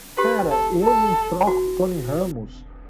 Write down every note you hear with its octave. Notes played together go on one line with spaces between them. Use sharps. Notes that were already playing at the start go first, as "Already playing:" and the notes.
G4 B4
A4
A4
F#4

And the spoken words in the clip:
Cara, eu não troco Tony Ramos